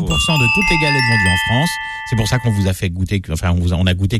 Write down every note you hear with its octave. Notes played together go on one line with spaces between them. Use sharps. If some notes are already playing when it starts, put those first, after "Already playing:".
D6 F7
A5
E7
A5
C7
A5
A5 A6
B6
A5
A6
A5 G7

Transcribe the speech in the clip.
50% de toutes les galettes vendues en France. C'est pour ça qu'on vous a fait goûter, enfin, on, vous a, on a goûté